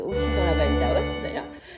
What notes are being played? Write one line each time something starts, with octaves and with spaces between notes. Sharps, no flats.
D2 D4 B4 F#5